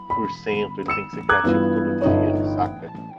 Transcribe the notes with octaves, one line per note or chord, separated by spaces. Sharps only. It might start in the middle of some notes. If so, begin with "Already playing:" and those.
B5
E6 C#7 E7
A#5 D6 F#6 G#6
G2 E3 B3 F4
G1 D#4 C#5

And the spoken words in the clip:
ele tem que ser criativo todo dia, saca?